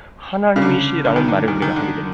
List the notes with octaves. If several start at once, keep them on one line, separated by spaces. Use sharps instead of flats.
C#3
D3
D3
D#3
D3
D#3
D#3
D3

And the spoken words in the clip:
하나님이시라는 말을 우리가 하게 되는